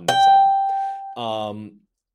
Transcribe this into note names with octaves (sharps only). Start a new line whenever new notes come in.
G5